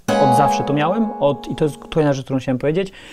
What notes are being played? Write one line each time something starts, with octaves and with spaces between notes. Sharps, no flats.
G#3 A#3 C#4 B4 F#5 G#5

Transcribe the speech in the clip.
od zawsze to miałem, od, i to jest kolejna rzecz, którą chciałem powiedzieć,